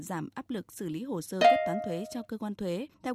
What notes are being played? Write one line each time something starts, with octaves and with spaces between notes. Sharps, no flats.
D#5 F5